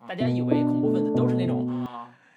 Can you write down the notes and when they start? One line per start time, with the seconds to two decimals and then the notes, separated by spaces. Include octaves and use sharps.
0.20 B2
0.51 D4
0.83 A3
1.14 B2
1.46 B2